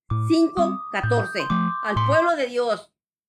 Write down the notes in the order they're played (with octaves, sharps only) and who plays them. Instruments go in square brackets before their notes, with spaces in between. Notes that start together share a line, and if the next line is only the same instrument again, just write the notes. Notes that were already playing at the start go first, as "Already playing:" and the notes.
[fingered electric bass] A2 [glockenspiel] D6
[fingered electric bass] G3 C4 [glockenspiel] D#6
[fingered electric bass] A2 [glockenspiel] G6
[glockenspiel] C6
[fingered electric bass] F3 A3 [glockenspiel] D6
[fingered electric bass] A2 [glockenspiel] C6